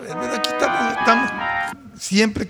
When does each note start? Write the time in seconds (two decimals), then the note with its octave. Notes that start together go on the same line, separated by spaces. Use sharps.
0.10 B3 D#4
0.63 B3 E4 F4 F#5 G5 D6
0.96 G#3 F#4 D5 D#5 G#5 B5
1.39 A4 F5 G5 A#5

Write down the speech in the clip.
Aquí estamos, estamos siempre